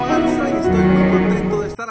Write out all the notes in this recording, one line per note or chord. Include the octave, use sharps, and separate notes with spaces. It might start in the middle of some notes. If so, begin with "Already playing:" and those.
Already playing: C#3 E3 B3 F#4
D#4
E4
D#4
C#4
E4
E2 D#3 F#3 F#4
F#4
C#4
C#4
F#4
G#4
G#4